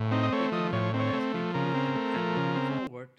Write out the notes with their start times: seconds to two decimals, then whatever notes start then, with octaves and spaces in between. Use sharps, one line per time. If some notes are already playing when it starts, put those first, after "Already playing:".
Already playing: A2
0.11 C4 D#4
0.23 D#5
0.32 A3 C#5
0.52 F3 D#5
0.72 A2 C#5
0.94 C4
1.00 C#5
1.13 A3
1.34 F3
1.54 C#3 A#4
1.74 C4
1.95 A3
2.16 F3
2.36 C#3
2.56 C4